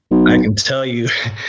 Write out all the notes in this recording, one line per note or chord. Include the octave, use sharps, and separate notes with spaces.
B1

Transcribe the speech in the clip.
I can tell you